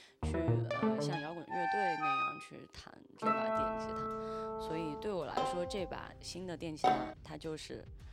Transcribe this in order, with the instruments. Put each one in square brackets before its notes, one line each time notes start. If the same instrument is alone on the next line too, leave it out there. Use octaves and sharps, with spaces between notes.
[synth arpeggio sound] D#2
E3
A#2
D5
A3
D3
G#5
[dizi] G5 [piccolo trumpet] A5
[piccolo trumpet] D#6
[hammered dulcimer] A3 E5
[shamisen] C4
A3 D#4 F#5